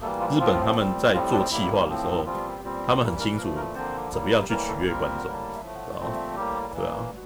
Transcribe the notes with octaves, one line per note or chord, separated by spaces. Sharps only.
E3 G3 A3 A#3 A4
F3 F4
A2 F3 C4 F4
A#2 G3 C4
A2 F3 G3 C4 F4
D4
A2 G3 A#3 E4
A2 F3 C4
A#2 F3 G3 C4 F4
A#2 G3 C4
E3 G3 A3 A#3 A4
A#3 A#4
A#2 F3 A3 A#3 A#4
A#3 A#4
D3 F3 A#3 C4 C5
A2 G3 A#3
A2 E3 G3 A#3 A#4
A3 A4
A#2 G3 A#3 C4 A#4
A2 G3 A#3
A2 F3 A3
A#2 F3 A3 C4
A2 G3 A#3 G4
E3 A#3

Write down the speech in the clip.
日本他们在做企划的时候，他们很清楚怎么样去取悦观众，知道对啊